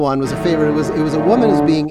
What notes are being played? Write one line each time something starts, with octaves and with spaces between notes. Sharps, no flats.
F#2 A2 D#3 F#3 A3 D#4
A#2
D3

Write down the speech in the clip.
one was a favorite. It was it was a woman who's being